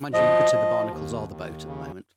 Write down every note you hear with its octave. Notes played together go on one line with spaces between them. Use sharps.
F3 D#5
F3
D#2
D#2
C#3